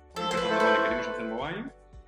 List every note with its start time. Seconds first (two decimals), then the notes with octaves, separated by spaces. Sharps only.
0.16 F3 A4
0.31 C5
0.37 B4
0.49 A3 E4 A4 C5
0.60 B4